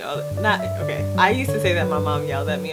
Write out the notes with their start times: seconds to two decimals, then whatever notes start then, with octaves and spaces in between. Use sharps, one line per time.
0.15 D3 D5
0.31 G2
0.37 D5
0.49 F#3
0.60 E5
0.65 G2
0.82 D3 D5
0.98 G2
1.15 F#3
1.31 G2
1.48 D3 C#5
1.65 G2
1.81 F#3 B4
1.98 G2
2.15 D3
2.31 G2
2.48 F#3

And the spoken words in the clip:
all the, not okay. I used to say that my mom yelled at me